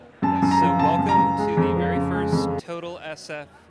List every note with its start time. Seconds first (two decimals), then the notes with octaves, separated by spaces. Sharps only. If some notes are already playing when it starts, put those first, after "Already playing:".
0.22 F#2 A5
0.42 F#2
0.51 A#5
0.61 F3
0.79 C#3 A5
0.99 F#2
1.09 A#5
1.18 F#2
1.38 G#3
1.57 F2
1.76 F3
1.95 C#3
2.14 G#3
2.33 F2